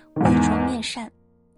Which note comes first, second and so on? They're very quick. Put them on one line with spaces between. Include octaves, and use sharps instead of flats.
D#3 G#2 E2